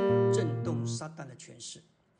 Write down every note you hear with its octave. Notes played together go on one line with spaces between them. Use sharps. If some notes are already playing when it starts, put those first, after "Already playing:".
Already playing: G3 A#3
A#2
A#3
A#2